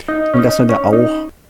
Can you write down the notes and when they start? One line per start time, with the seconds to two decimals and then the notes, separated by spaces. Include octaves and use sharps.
0.08 D#4
0.34 C#4
0.39 D#4
0.69 C#4
0.93 D#4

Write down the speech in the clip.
Und dass er da auch